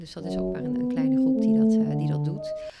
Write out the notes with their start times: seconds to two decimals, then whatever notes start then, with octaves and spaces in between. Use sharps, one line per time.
0.18 F#2
0.59 B3
0.95 C4
1.34 A3
1.85 D3
2.37 D#5